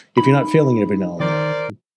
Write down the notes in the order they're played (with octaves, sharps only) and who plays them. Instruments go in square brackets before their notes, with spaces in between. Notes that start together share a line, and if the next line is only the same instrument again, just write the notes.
[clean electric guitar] D#4 B5
[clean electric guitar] D#3 [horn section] A#4 C5 D5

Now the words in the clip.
If you're not failing every now and then.